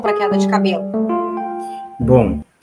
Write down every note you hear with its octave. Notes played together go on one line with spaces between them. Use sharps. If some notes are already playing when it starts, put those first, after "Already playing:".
G#4
G3
A3
F4
G5
D2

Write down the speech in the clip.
para queda de cabelo? Bom,